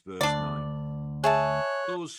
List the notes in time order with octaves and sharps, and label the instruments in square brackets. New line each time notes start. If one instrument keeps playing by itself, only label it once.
[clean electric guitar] D2 [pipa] D4 D5
[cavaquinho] G#4 E5 A5 [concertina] C#5 F#6